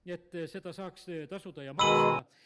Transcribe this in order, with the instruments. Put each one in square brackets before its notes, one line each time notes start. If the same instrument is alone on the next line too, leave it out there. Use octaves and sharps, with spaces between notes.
[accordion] B2 D#3 G#3 [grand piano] B5 F#7 [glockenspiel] E6 D#7